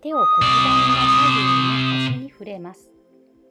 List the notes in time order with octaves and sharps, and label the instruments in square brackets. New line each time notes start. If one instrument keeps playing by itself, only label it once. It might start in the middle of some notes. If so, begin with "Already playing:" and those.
[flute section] D#6
[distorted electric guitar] C3 D5